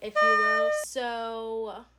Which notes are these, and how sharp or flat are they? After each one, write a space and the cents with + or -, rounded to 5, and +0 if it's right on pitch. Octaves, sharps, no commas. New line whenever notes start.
D#5 -45